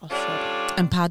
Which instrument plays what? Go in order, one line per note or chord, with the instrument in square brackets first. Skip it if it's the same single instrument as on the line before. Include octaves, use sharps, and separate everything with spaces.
[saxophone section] G3 C#4 D4 F4 A4 D5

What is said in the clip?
ausschaut. Ein paar